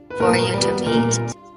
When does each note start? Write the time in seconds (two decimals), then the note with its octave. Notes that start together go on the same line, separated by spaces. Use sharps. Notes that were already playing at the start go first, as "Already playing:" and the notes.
0.10 B4
0.20 A#2 A#4
0.53 G3 B3
0.86 A#2 A#4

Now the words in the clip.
for you to meet.